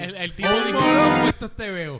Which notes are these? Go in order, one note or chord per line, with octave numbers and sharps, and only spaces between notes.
G4 G#4 D5 F#6
F2 D#3 G3 B3 D#4 F5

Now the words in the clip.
el- el tipo o un dijo- morón o esto es te veo.